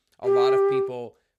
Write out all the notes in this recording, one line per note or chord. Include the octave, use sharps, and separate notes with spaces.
G4